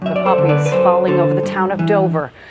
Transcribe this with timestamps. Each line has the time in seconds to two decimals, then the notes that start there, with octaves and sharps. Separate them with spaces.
0.02 F#2 E5
0.16 D5
0.26 A4 C5
0.38 D3
0.49 B4 D5
0.66 B4
0.72 F#2 A4 C5
1.08 D3 A4 C5
1.43 G2
1.79 E3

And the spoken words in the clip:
The poppies falling over the town of Dover.